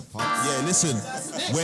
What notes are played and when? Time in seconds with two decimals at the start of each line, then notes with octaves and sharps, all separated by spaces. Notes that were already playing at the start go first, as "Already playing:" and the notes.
0.19 A#3 D4 E4 G5